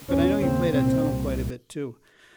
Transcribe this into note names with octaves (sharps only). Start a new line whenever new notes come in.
E2 B2 C#4
D#2 C#3 C4
C2 A#2 C4
C2 A#2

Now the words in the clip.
But I know you played at Tunnel quite a bit too.